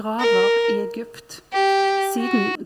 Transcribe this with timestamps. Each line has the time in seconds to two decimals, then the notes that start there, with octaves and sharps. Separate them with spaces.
0.20 A#4
1.53 G4
2.20 F#4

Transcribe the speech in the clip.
graver i Egypt, siden